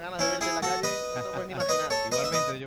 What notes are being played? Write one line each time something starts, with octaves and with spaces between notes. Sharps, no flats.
C#4 E4
E4 G#4
F#4 A4
B4 D#5
C#5
B4 D#5
A4 C#5
B4 D#5
E5
B4 D#5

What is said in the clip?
ganas de verte en la calle, no te lo puedes ni imaginar. Igualmente, yo